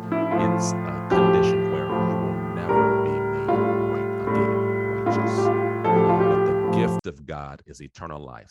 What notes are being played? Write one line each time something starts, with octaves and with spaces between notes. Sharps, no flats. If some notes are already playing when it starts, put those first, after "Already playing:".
Already playing: A2 F3
E4
A2 F3 F4
A2 F3 G4
A2 F3
A2 G3 A#4
A2 G3 F4
A2 G3
A2 G3 F4
G4
F4
A2 F3 A4
G4
F4
G4
A2 F3